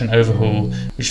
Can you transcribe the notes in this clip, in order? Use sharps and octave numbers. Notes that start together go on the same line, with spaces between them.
D4
B2
F#3